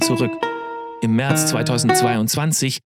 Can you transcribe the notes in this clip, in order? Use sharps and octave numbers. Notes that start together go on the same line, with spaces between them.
E4
A#4
D#3
F#4